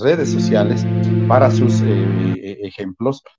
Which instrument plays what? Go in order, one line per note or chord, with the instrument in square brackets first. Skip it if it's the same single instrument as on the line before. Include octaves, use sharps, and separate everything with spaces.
[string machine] A2 F3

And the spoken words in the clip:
redes sociales para sus eh, eh, ejemplos,